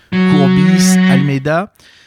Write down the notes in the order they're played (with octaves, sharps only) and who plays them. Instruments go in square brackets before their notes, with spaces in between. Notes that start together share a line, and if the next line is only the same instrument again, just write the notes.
[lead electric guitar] F#3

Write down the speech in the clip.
Courbis, Almeida.